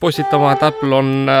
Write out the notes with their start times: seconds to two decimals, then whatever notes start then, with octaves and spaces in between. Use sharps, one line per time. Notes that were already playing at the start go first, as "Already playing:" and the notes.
0.15 G4
0.54 A4